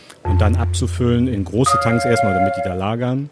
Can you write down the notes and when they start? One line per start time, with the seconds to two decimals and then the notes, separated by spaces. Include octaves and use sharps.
0.25 F2
1.66 C#5 F5 D#6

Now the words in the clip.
und dann abzufüllen in große Tanks erstmal, damit die da lagern.